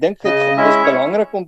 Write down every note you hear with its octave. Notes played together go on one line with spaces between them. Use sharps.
C#3 D#5
G#3 C#4 E4 E5
C#5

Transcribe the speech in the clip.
dink dit dis belangrik om